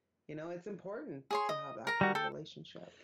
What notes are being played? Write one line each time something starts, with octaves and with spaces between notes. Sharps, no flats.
G#4 C#5 C6
D#5
A#4 A#5
G3 F#4
A4 G5